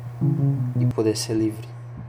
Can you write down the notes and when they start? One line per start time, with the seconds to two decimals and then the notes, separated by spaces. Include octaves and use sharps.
0.21 C#3 E3
0.39 C#3
0.57 B2
0.75 B2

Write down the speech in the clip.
e poder ser livre.